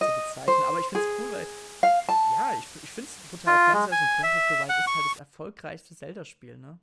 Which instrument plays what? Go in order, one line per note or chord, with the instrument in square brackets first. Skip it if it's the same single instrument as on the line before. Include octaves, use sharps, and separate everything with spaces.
[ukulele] D#5
C5
G#4
F5
A5
[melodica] F4
G#3
G#5
E5
F#5
C#6